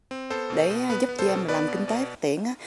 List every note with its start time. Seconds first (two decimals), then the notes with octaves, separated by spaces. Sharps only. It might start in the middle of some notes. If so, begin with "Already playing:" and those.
0.11 C4
0.30 B3 A4 C5
0.50 B2
0.70 B2
0.89 B3 B4
1.09 B3
1.19 A4 C5
1.29 B2
1.48 B3 B4 D5
1.68 B2
1.88 B2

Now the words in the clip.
Để à, giúp chị em làm kinh tế phát triển